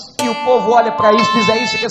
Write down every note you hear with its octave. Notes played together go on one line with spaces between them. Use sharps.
D4
C6
A4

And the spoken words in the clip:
e o povo olha para isso e diz: é isso que é